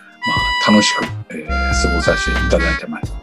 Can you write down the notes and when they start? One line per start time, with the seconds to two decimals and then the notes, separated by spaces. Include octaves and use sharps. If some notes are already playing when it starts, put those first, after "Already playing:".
0.23 B5
1.49 C2 F5
2.02 G4
2.26 B1
2.59 C#4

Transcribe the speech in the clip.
まあ、楽しく、えー過ごさせていただいてます。